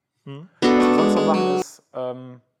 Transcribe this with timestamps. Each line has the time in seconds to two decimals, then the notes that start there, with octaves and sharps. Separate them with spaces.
0.62 B3 D4 F#4 A4
0.80 A3
0.98 G#3
1.17 G#3
1.34 F#3